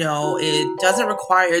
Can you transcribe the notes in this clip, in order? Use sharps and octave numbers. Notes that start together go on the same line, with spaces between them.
E4 F#4 A#5
B4 C5 D5 G5 A#5 B5